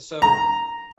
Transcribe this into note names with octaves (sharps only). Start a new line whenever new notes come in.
A#5